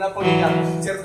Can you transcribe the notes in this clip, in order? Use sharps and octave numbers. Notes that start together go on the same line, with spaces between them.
E3 F#3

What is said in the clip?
la poligamia, ¿cierto?